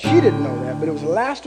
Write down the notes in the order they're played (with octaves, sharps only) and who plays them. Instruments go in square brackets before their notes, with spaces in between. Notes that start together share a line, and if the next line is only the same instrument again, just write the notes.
[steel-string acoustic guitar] A2 D3 G5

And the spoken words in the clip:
She didn't know that, but it was the last